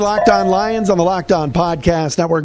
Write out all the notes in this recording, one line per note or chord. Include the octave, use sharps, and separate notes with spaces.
D#5 F5